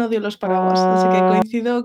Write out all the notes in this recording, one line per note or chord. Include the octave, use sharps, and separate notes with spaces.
F#3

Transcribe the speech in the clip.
odio los paraguas, así que coincido